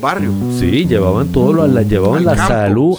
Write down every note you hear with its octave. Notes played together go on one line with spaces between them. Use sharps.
G2
B2
F2
G3
G2
G#2
F#3
G#2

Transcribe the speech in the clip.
barrios. Sí, llevaban todo lo, llevaban la salud